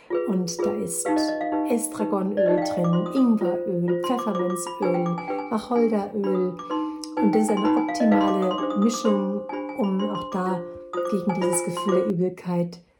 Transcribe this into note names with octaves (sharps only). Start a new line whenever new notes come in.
F4 G#4 B4
F4 G#4 B4
D#4 G4 B4 F5
D#5
D#5
F5
D#4 G4 B4
D#4 G4 B4
D5
D#4 G4 B4 D#5
F5
G5
D6
F4 C5 C6
D#6
D#6
F4 C5
F4 C5
C6
D6
F4 C5 D6
D6
B5
D4 G4 B4 G#5
G5
D6
G#5
D4 G4 B4 G5
G#5
D4 G4 B4 G#5
D4 G4 B4 B5
D#6
D6
D#4 B4 C6
D#4 B4 G#5
G5
G#5
C6
D#4 B4 B5
G#5
F5
D#5
D#4 B4 F5
C6
D6
D#6
C6
D4 G4 C5 D6
D#6
D#6
D6
D4 G4 C5 C6
G#5
D4 G4 C5 B5
G#5
B5
D4 G4 C5 C6
C6
D6
F4 C5
F4 C5 D#6
D6
G#5
F4 C5 B5
G#5
C6
F4 C5 D6